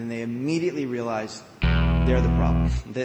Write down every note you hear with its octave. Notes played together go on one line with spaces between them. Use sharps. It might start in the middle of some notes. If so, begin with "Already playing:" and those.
B1 E2